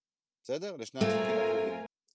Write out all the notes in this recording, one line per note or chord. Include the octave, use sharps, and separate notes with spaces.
A3 C4 F4 A#4 G#5